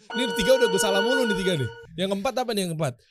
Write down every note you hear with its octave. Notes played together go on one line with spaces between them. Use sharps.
A#4 F#6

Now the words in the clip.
Ini tiga udah gue salah mulu nih tiga nih. Yang keempat apa nih yang keempat?